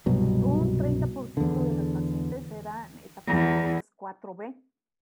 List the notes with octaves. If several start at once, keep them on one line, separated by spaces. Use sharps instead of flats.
C2 G2 B2 F#3
E2 D3
E2